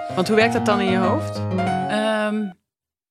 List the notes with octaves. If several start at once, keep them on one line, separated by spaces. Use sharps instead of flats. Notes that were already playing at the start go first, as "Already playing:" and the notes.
Already playing: D#5 F5
C3
C3
F5
A#2 F#5
A#2
A#3 F#5
A#2 F5
G#2 D#5
G#2
G#2
F#3
F5
C#3 F#5
C#4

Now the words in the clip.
Want hoe werkt dat dan in je hoofd? Ehm,